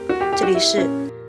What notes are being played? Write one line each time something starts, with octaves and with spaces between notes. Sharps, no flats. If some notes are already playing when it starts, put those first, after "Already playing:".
F#4
G4
G4
F#4
E4
C#4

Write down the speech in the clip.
这里是